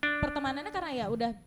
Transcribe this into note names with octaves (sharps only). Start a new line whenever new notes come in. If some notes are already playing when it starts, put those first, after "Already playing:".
D4